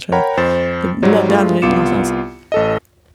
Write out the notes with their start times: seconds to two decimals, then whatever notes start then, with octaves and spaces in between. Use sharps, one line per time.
0.12 A#4 C#5 F#5 G5 A#5 B5
0.37 F2 C5 A6 E7
1.02 G#2 F#3 G3
1.29 G2 G#3 A3 F4 G#4
1.62 C2 B3 F4 D6 C#7 E7
2.52 A1 A4 D#5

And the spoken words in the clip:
tror jag. Det ledde aldrig någonstans.